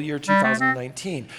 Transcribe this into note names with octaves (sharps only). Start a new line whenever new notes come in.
G3
A3
C4